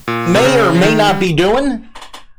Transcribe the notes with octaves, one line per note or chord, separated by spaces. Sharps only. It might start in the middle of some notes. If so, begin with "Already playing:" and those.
A#2
C3
C#3
F3
D#3
G3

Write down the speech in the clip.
may or may not be doing?